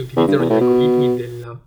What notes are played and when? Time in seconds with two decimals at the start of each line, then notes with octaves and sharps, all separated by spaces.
0.16 E2
0.28 G2
0.39 E2
0.50 A2
0.61 B2